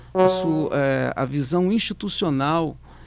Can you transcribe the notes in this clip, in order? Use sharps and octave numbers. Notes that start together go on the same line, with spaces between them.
F#3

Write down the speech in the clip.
A, sua, é, a visão institucional